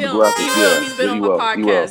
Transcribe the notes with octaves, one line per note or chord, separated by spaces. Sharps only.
A#4
G#4
C5